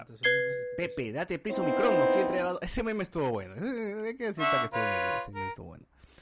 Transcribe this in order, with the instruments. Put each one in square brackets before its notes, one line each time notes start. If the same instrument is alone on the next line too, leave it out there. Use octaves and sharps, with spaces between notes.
[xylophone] B4 G#6 C7 G7
[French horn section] B3 C4 D#4 E4 C5
[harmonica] D3 E5 C#6
F4 B4 C#5
A#4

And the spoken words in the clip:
pronto, se viene más Pepe, date piso Micron, nos quiere entregar... Bad- Ese meme estuvo bueno, hay que aceptar que estuvo meme, ese meme estuvo bueno.